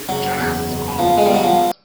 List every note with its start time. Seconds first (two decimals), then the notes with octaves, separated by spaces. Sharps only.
0.09 F#1 F#3
0.39 E2
0.68 F#1
0.98 F3 B3
1.18 G#3
1.26 G3 B3
1.34 F#3
1.44 F3